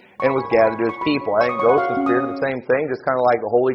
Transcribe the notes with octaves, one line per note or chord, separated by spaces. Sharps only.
C#6
A#4 B5
G#5
A#4
G#5
C#6
F4 B5
F4
C#6
F#4 B5
C#5
C#5 C#6
D#6
C#5 C#6
F#5
F#4 F5
C#4
D#6
C#5